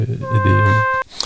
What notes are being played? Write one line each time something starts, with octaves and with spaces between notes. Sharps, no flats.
C5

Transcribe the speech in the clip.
et des